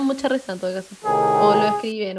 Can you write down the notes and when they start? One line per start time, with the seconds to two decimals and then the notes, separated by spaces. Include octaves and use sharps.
1.05 A2 C3 D#3 G#4